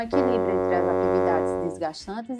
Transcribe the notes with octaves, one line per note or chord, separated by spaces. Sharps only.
F#2